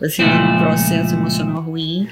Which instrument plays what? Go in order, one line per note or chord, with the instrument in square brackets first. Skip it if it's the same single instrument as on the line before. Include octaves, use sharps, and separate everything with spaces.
[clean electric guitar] C#2 A#2 D3 F3 A3 C4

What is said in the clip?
você anda num processo emocional ruim.